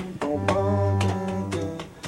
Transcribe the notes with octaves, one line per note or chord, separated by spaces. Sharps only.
G2 G3
G2
G2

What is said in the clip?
boom, boom, dun, dun,